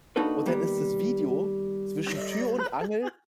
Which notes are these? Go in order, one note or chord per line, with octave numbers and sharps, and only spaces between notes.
A#3 D4 D#4 F#4 A4 B4
D#3 G3 A#3 B3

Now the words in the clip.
und dann ist das Video zwischen Tür und Angel